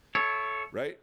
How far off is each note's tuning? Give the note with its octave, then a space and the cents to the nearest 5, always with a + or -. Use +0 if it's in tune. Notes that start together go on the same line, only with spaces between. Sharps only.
E4 +20 A4 -20 C#5 +0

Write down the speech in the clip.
Right?